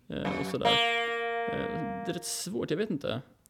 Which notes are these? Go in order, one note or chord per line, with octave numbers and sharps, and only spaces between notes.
F#2
A#3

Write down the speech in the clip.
eh, och sådär. Eh, det är rätt svårt, jag vet inte.